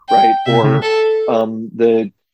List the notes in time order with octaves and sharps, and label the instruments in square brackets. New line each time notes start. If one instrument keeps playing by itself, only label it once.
[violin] G5
E5
A4